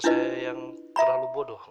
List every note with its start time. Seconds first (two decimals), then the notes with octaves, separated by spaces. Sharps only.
0.04 D4 E4 F4 B4 D#5
0.96 E5 A#5 B5